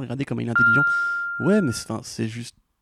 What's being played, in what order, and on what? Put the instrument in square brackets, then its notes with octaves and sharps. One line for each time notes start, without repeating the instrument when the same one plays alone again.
[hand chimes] F6